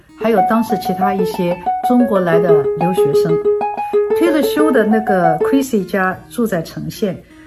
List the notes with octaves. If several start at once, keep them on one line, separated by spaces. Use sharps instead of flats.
A4
F#5
A5
F#5
F#5
F#5
A4
A5
A5
F#5
F#5
C#5
D5
G#4
G#4
G#4
G#5
G#4
G#4
G#4
G#4
G#5
G#5
G#4
A4
C#5
A4
A4
A4
F#5
F#5
F#5
A4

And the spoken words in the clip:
还有当时其他一些中国来的留学生。退了休的那个 Creasy 家住在城县，